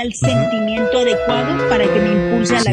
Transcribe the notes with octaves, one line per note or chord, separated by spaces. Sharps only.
E5
B4
E5
C#3
B4
F3
A#2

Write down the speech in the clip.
al sentimiento adecuado para que me impulse a la